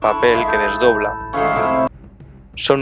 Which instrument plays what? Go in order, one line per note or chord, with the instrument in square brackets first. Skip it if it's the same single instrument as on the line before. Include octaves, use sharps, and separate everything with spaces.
[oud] D4 [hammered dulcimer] E4 A4 [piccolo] C#6
[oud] G#3 E5 F5
[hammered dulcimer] A4 [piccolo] G6
[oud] D#3 E3 A3 [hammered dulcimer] F#3 G#3 C#4 [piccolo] F5
[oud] C3 F3 A3 [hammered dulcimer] E4